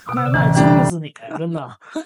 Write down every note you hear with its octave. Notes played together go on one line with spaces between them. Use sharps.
B2
C3
D3
A1 E3
A2 E3 G3 D4 G4